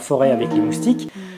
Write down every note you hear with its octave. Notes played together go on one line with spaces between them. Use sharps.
A#3
G#4
E3
D#4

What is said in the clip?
forêt avec les moustiques,